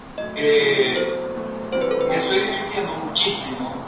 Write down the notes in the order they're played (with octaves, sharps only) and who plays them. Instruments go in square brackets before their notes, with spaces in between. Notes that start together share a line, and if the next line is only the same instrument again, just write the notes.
[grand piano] A2 F#3 A3 E4 [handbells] D#5
[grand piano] A2 F#3 A3 E4
[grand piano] B2 F#3 A3 [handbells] C5
[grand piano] B2 F#3 A3
[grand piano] C3 E3 G3 C4 F#4 [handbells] C5
[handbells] B4
A4
B4
[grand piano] C3 E3 G3 C4 F#4 [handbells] G5
[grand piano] E3 A3 E4 G4 [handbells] G5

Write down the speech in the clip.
Eh, me estoy divirtiendo muchísimo.